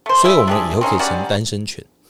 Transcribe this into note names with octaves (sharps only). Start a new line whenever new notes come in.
A3 C5
E4 G#4 E5
D4 G4 G#4
C4 C#4 D#4 G#4
G3 C#4 F#4 D5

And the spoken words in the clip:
所以我们以后可以成单身犬。